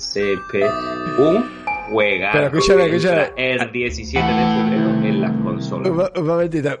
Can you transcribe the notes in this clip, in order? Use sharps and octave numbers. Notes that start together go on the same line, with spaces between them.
D6 G6
B1 E5 D6 D#6 A6
G#5
G4
D2
E3 A3 E4 A4 B4 F#5
C2 D#3 E4